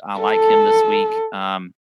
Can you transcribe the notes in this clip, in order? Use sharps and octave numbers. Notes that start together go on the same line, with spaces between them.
A4